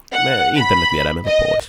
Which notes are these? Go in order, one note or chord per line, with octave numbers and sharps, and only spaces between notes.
F#5
B5
D#5